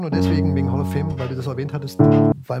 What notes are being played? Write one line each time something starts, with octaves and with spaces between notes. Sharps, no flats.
F#2
A2 D3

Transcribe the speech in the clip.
nur deswegen, wegen Hall of Fame, weil du das erwähnt hattest, weil